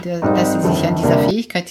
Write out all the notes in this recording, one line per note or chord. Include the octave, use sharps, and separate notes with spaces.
G#1 G#2 G3 C4 D#4
G1 F2 D#3
D2 C3 G3 A#3 D4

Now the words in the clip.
dass sie sich an dieser Fähigkeit